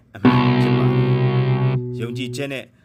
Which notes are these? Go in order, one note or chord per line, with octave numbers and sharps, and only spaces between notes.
C2 B2